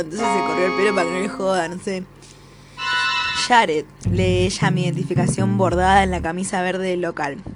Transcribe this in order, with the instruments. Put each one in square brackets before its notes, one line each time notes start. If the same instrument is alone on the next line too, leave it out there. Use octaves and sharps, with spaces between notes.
[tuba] C4 [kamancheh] G#4 C#6 [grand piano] F5 A#5
[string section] B5 C6 E6 F#6 A6 A#6
[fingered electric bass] A1 G2 A#2 F3
C#3 E3 C#4
C3 D#3 G3 A#3
A#2 A3 D4
D1